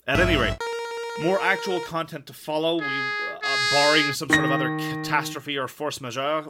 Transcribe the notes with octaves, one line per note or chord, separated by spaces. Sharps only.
A1 G2 E5
A#4
G#4
G#4
D#3 A#6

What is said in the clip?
At any rate, more actual content to follow. We, uh, barring some sort of other catastrophe or force majeure.